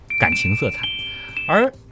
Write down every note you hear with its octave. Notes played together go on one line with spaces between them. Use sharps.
D7
E7
G7
E7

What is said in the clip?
感情色彩，而。